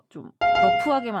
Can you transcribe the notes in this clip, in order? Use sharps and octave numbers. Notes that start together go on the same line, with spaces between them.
F5
F5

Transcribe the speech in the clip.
좀 rough하게만